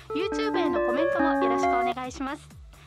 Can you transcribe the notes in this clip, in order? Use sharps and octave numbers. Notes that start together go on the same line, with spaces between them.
A4
D4
F4
D5
C#5
C#4
F#4
F5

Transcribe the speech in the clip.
YouTube へのコメントもよろしくお願いします。